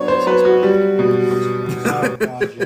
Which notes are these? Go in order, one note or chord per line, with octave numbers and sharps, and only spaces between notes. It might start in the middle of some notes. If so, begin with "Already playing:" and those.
Already playing: F#3 B3 D4 C#5
C5
F#3 B4
F#4
G3
B2